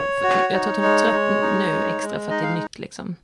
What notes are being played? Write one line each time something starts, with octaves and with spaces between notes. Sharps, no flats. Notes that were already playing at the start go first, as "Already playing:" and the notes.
Already playing: C#5
F#4
D#4
G#3
G#3
D#4
G#3
G#3
D#4 D#5
F5